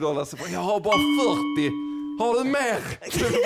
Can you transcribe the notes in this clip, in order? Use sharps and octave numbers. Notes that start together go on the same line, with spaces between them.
D4 B5 C#6 C#7 G7